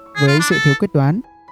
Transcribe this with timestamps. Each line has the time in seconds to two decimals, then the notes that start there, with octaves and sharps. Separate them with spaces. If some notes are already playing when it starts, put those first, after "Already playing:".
0.16 G#4
0.28 F4
0.39 D4
0.51 A4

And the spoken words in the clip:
với sự thiếu quyết đoán,